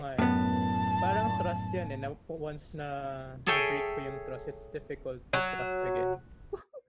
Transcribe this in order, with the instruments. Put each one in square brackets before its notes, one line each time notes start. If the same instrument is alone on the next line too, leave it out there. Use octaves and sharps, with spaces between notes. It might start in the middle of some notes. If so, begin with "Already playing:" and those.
[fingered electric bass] F#2 [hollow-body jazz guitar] A2 B3 [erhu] A5
[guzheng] G#4 A4 C#5 E5 G5 G#5
[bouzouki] F#3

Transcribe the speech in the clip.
Okay. Parang oh. trust yan eh. Na, once na na-break pa yung trust, it's difficult to trust again.